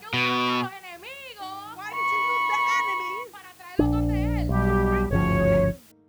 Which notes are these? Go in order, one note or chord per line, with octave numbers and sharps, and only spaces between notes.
B2
B5 C#6
A#1 D4
B1 B2 G3 G4
G1 D2 G#2 C#3 F3 C#5